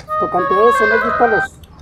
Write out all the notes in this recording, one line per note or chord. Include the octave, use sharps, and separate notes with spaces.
D#5
C#5
C#5
C#5
C5
B4
E5
D#5
G5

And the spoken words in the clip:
tocante eso, ¿no has visto a los